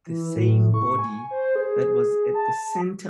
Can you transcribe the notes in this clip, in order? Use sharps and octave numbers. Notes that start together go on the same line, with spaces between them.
E3
A2
C#6
G#5
C5
G#4
A5